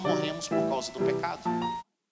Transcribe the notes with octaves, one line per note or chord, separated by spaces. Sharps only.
C3 D#3 F#3 D5
A2 E3 G3 E5
C3 E3 G3
A#2 F3 A5
A#5